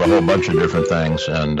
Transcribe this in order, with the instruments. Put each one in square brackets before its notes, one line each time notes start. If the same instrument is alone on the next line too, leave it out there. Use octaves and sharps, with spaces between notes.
[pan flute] E4
F#4
G4
B4
C5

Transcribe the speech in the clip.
a whole bunch of different things, and